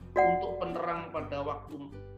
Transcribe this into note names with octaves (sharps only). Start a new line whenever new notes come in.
F#4 D5 F#5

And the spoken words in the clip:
untuk penerang pada waktu